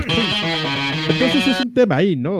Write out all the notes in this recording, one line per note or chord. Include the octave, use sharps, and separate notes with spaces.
E3
F#3
G#3
E3
D#3
C#3
C#3
D#3
D#3
E3
F#3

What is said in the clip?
entonces es un tema ahí, ¿no?